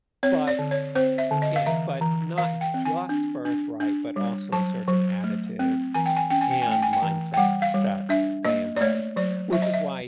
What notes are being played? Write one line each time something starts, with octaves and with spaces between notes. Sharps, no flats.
C4 C#5
D5
D3
C#5
C4 C5
E5
D3
D#5
F5
E3 E5
E3
E3 F5
G5
C4
G#5
D4
D4
D4
G3
F#3 A5
F#3
A3
C4
E3 G#5
G5
G#5
C#4 G5
G#5
G5
A3 G#5
G5
G#5
G5
E3
G5
G3 F#5
F5
G3
D4 E5
A#3 D#5
D5
A3 C#5
F#3 D5
F#3 E5
D#5
E5